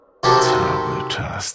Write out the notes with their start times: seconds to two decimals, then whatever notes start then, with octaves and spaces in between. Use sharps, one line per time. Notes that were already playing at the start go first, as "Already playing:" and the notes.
0.23 C3 D#3 C4 F#4 G4 A4